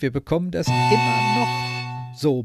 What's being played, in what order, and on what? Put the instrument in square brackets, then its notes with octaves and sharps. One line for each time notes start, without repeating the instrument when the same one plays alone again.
[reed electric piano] B2 [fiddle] F#4 A5